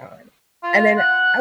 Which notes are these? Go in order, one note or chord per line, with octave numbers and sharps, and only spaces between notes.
F4
F#5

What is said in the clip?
on? And then I